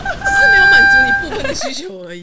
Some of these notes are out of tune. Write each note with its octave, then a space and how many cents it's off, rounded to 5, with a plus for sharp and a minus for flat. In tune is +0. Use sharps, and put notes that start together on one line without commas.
G5 +20